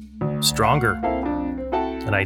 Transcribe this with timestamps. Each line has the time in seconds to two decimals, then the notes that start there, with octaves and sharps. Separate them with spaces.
0.21 D2
0.62 F5 F#5 C#6
1.03 A#3 C4 E4 A4 F5 G5
1.23 F2 D4
1.58 C4
1.72 E4 F#4 A4 F#5 G5 A5